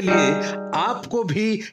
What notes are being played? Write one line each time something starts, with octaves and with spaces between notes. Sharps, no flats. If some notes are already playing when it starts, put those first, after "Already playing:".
G3 D#4 F#4 G#4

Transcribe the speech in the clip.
लिए आपको भी